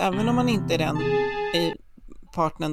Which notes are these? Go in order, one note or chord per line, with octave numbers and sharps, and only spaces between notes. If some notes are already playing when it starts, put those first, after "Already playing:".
E2 C3
G#4 A5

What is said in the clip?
även om man inte är den partnern